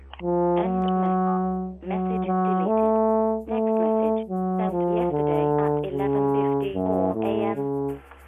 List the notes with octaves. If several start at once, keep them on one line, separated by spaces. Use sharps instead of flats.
F3
F#3
F#3
F#3
A3
A3
F#3
F3
D3
C#3
F#2
A2
C#3